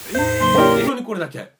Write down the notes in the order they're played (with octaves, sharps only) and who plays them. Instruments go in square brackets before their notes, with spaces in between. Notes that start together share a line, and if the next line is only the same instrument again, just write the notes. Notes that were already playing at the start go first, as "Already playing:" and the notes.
[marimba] E2 A2 [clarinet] C5 [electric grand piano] G6
[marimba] C#3 F#3 A#3 [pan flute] C6
[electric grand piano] A#3 D5 G5 [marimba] E4 G4 C#5 [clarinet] A#4